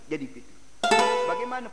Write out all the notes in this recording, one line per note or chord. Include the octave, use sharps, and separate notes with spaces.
F5
A4
B4